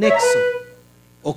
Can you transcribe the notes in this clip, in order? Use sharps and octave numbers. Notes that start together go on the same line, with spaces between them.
C#5
E5
A#5
B4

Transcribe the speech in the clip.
nexo o